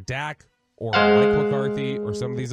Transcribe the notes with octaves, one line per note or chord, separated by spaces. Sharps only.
G#3 C5 F5 F#5